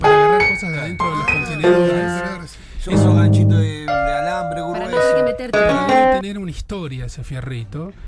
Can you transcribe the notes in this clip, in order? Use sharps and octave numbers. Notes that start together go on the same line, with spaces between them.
G#4
C#7
C6
D#7
F3
G#2 D#3 G3
D5 F5
B4 D#5
G#3
C#4
C4